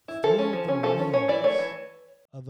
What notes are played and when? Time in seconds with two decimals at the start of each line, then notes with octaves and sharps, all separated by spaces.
0.08 E4
0.24 F3 A4
0.38 C#4
0.53 F3
0.68 C#4
0.83 F3 A4
0.99 C#4
1.13 C#4 C#5
1.28 E3 D5
1.44 A3 C#5
1.59 E3